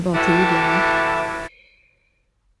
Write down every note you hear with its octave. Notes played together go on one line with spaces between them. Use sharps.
A2 E3 E4 F#4 G4 A5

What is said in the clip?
var tidigare.